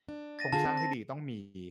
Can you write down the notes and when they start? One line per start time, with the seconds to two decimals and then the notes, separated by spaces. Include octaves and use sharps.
0.09 D4
0.39 A6 A#6 D#7
0.53 D3 F4 G#4 A5
0.65 C4
0.77 A#6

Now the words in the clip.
โครงสร้างที่ดีต้องมี